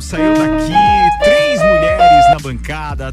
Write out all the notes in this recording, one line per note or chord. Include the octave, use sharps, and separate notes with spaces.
D#4
G#5
D5
D#5
F5